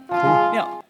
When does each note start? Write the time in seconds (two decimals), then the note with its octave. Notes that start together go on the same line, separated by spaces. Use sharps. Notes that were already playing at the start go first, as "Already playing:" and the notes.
Already playing: C4
0.11 F3 F4
0.25 G#3